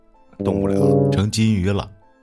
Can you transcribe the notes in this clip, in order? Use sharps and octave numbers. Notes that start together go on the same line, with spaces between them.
G2
C#3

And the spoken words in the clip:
动不了。成金鱼了。